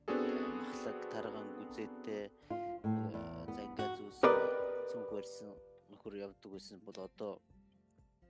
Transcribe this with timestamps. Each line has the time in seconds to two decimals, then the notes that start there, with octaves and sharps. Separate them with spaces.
0.08 B3 C4 D4 F#4 G#4 A4
2.50 F4
2.84 A2
3.14 E2
3.48 B3
3.79 F#4
4.23 G4 A#4 B4 D5 D#5